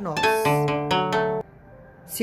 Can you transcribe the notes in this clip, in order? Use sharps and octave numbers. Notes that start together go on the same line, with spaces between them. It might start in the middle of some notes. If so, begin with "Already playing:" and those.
A5
A3 G#5
D3
D3
F#3
A3